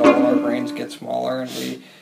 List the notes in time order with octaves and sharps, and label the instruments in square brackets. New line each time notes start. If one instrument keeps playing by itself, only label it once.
[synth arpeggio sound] G#3 C#4 F4 [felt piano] D4